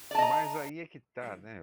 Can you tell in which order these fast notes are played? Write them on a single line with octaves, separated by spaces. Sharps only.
D5 A5 D#5 A#5